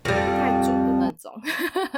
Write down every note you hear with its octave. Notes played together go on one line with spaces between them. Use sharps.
F2 G3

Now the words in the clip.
不太准的那种，